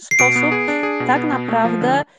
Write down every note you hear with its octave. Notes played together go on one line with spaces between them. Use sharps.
C7
B2 D7
B3
G#4
D4
G#4
B2
B3
B2
A3
F3
D3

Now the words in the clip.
sposób tak naprawdę